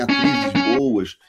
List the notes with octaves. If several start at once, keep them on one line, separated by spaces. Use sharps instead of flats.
C#4
C#4
C#4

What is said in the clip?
atrizes boas.